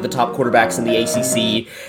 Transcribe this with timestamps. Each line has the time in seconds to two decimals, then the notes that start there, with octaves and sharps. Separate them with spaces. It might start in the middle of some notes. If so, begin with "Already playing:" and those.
Already playing: F#3
0.10 D#3
0.27 A#3
0.45 D#4
0.61 F2 C#5
0.79 D#3
0.88 D#5
0.96 A#3
1.14 C3 D#5
1.31 F#3 D#5